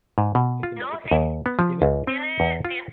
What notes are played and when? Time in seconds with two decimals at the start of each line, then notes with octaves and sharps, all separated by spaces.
0.18 G#2
0.35 B2
0.63 F4
1.11 D#2
1.46 B3
1.59 F3
1.82 C#2
2.07 C4
2.40 E2
2.65 F4